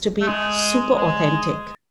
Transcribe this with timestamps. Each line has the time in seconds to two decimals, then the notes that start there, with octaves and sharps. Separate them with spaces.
0.21 A3
0.27 G#3
0.96 G#3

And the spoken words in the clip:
to be super authentic